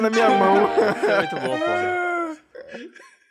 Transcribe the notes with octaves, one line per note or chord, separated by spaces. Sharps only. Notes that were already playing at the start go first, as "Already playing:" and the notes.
A#3 D#4 G4 G5
G5
D#5